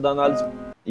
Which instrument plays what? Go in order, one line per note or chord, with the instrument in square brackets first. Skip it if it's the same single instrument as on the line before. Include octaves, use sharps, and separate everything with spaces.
[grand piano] B2 G#3 C4 [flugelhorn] D#5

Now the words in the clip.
da análise